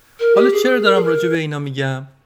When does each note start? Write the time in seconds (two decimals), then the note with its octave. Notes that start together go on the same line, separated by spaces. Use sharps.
0.20 A#4
0.35 G4
0.52 G#4
0.85 A#4
0.94 G#4
1.03 A#4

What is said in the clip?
حالا چرا دارم راجع به اینا میگم؟